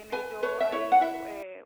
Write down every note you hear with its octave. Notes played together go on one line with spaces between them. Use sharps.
B4 G#5
B4 C#5
E5
E4 C#5
F#5
E4 E5